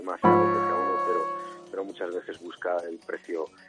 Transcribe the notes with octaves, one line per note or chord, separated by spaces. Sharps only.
G#2 F3 C#5 B5